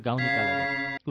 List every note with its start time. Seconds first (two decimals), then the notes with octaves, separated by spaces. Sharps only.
0.18 C#3 F5 G#6 B6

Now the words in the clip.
गाउँ निकाला गरे। ऊ